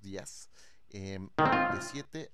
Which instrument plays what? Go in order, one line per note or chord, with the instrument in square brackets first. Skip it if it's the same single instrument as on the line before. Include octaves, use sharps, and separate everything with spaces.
[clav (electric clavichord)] D#3
C4
F4